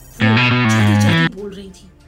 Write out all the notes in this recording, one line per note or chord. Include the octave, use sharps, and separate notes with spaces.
A2
B2
B2
A2
G#2
E3